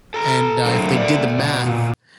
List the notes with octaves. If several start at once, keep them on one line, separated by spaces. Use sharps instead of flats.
A4 A#5
D3 F#3 A3 A4 A#4 C5
A3 D5
B2
A#2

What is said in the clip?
And uh, if they did the math